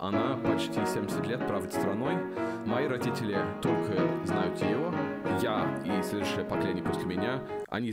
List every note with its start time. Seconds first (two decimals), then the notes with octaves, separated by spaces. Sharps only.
0.12 A#2 A#3 C#4 E4
0.45 E3 A#3 C#4 E4
0.76 F#3 A#3 D#4 F#4
1.08 C#3 E3 G#3
1.40 G#3 C#4 F#4
1.73 B2 F#3 C#4 E4 G#4
2.05 F#3 A#3 C#4 F#4
2.37 A#2 A#3 E4
2.69 A#2 G#3 D#4 F#4
3.01 C#3 F#3 A#3
3.33 D#3 G#3 D#4 G#4
3.65 E3 B3 D#4 G#4
3.97 E3 B3 D#4 F#4
4.29 E3 G#3 D#4 F#4
4.61 D#3 A#3 D#4 G#4
4.93 D#3 G#3 C#4
5.25 E3 A#3 C#4 F#4
5.57 C#3 G#3 C#4 E4
5.89 F#3 B3 D#4 G#4
6.20 B2 G#3 C#4
6.53 E3 A#3 E4 G#4
6.85 E3 G#3 D#4 F#4
7.17 G#3 D#4 F#4
7.49 G#4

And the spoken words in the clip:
она почти 70 лет правит страной. Мои родители только знают ее, я и следующее поколение после меня, они